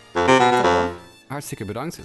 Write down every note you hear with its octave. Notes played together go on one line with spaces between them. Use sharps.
F2
C3
B2
B2
F2